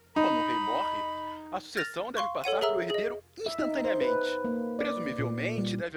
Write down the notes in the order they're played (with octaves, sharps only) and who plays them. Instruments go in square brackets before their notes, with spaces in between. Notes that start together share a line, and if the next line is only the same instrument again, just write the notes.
[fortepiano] D#4 [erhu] B5
[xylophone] F6 A6 A#6 F7
F5 C6 C#6
A4 C#5 F#5 D#7
G#4 A#4 E5 A#5 E6
G#4 D#5
[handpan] E5
D#4
C5
B4
A#3
D5
A#2
G3